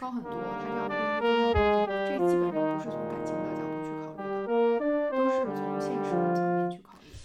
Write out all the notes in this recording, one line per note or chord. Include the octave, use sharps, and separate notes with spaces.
D#2 D3 G3 A#3 A#4
D4 D5
A#3 A#4
G#3 G#4
G3 G4
F3 F4
D#3 D#4
C2 A#2 D#3 G#3 D#4
G3 G4
A#3 A#4
D4 D5
C4 C5
D#2 D3 G3
F3 F4